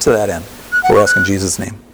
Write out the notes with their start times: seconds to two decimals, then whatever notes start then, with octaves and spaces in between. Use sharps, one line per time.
0.72 F#6
0.83 F#5
0.95 C#6
1.06 F#6